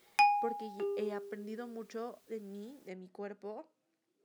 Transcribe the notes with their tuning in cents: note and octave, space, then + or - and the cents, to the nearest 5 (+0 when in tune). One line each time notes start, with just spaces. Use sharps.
G#5 -20
G4 +40